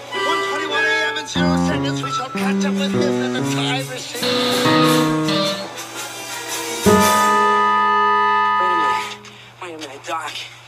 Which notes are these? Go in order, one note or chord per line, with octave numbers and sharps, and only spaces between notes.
G4 B5
A4 G#5
F2
C#3
E6
G3
B2
C#3
B3 C#4
D#3
G3 D5
G#3 G#4 A5 B5